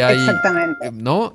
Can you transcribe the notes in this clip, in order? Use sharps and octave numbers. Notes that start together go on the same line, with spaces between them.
F5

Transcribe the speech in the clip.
hay eh, ¿no?